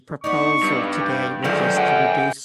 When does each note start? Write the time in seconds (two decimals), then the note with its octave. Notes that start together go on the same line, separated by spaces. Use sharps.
0.24 B3 D4 D#4 C#6
0.63 G2
1.02 G5
1.44 D3 D#3 F#3 F4 G#4 G5
1.77 F#5 G#5